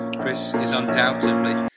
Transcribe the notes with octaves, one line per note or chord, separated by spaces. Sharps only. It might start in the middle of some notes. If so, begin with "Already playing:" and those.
Already playing: A#1 A#2 A#3 C#4
A#1
A#2 A#3 C#4
A#1 C#5
A#2 A#3 C#4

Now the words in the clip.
Chris, is undoubtedly